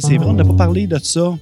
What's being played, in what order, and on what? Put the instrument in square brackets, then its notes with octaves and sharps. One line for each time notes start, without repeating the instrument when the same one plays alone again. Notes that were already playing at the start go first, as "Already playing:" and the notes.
[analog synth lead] D3
E3
G2
F#2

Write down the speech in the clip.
C'est vrai, on n'a pas parlé de ça.